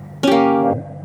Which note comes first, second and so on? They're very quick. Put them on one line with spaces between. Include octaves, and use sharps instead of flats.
C#4 G4 A#3